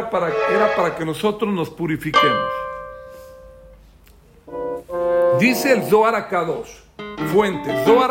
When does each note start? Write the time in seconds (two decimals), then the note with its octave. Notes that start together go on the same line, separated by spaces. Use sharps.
0.25 A4 C#5 D#5 E5 G#5
2.14 C5 D5 C6
4.48 C#3 F3 D4 B4
4.91 B2 F3 C5
5.43 D#3 F3 A#3 D#4 F#4
6.99 G#3
7.17 A2 D#3 G3
7.32 C#5
7.53 D4
7.69 G4 E5
7.86 A#2 G#3 A3 C#4 A4